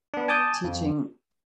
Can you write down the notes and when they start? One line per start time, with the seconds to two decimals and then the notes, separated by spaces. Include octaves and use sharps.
0.14 B3 D4
0.28 G#5 A5 D6 D#6 G6
0.64 F2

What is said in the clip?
teaching